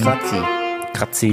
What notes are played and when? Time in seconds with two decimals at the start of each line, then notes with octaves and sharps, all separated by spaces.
0.03 C4
0.13 A4
0.23 F#3
0.33 A#3
0.42 F4